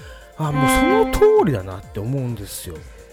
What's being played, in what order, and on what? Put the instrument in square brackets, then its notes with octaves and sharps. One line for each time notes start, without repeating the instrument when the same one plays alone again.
[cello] C4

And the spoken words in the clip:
あ、もうその通りだなって思うんですよ。